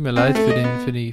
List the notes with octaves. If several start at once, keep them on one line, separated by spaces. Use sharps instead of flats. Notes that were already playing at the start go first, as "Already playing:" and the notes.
C4
A3
D#5
B3